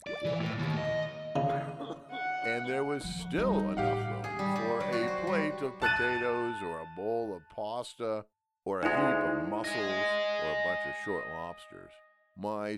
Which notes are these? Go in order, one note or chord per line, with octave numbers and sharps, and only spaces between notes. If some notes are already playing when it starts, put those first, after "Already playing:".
D5
E3
A2
D#2
D#5
C#3
F#5
D#3 F3
G3 D#4
A2 E3 G4 F5 F#5
G#4
G3
G3
F#3
F#4
C5
G3
A5 F#6 A6 D#7
D2 G#3 D#4 E4
D#5 G#5